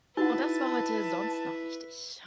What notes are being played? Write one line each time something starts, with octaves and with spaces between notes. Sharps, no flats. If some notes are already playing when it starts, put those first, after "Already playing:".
D#4 E4 F#4 B4 E5 F#5 A5